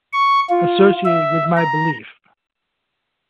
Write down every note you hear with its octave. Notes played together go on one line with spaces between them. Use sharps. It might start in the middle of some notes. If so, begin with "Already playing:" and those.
C#6
F4
E5
A#5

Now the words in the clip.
associated with my belief?